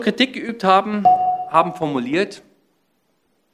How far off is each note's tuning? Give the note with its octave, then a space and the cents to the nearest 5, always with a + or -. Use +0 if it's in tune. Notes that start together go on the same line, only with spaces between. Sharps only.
F#5 -15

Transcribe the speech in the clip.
Kritik geübt haben, haben formuliert,